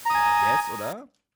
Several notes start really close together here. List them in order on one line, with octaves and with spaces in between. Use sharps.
A#5 D#6 G#5